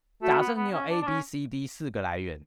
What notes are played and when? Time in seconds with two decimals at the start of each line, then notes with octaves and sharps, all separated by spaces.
0.22 A3 F#4
0.39 B3
0.57 B3
0.73 C#4
0.90 D4
1.02 D4
1.07 C#4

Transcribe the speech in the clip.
假设你有 A B C D 四个来源，